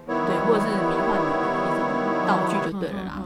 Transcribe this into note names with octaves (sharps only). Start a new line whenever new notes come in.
D#3 G3 B3 E4 C#5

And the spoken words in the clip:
对，或者是迷幻你的一种道具就对了啦。